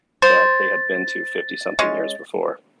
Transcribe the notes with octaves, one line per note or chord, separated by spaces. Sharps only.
C5 A6
G#3 C#4